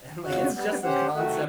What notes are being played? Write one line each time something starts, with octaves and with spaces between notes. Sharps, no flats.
F2 C#3 F#4
G3 B3
C#4 G4 C5 F#5
D#3 A3 F#4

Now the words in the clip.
And like it's just the concept.